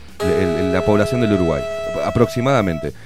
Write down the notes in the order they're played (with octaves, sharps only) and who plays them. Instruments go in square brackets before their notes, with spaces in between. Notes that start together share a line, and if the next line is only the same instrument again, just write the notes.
[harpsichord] G#4 [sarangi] E5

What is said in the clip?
el- la población del Uruguay, aproximadamente.